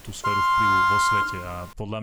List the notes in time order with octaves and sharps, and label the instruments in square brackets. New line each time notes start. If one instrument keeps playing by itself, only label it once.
[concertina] C6 F6